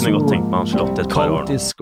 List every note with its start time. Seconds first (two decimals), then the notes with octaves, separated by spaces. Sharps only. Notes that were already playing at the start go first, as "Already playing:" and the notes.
Already playing: G#2 F3 A#3
0.28 G#2 F3 A#3
0.73 C2 C3 G3 C4